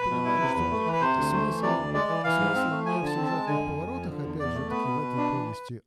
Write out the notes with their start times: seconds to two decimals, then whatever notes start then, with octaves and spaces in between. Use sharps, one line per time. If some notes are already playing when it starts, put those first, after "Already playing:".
Already playing: B4
0.09 B2
0.24 E4
0.40 C3
0.55 E2
0.70 A3
0.86 E3
0.93 B4
1.01 C3 C5
1.16 D2
1.32 A3
1.47 E3
1.62 C3 D5
1.78 D2
1.94 G#3 D5
2.09 E3
2.24 E3 F5
2.40 G#2
2.55 C4
2.70 A3
2.85 F3 G#5
3.01 D3 A5
3.16 C4
3.27 A5
3.32 G#3
3.47 D3 G#5
3.63 F2
3.78 F2
3.94 F3
4.09 D3
4.24 E2
4.39 E2 D5
4.55 A3
4.70 B3 B4
4.86 B2
5.01 B2
5.17 D4
5.32 E3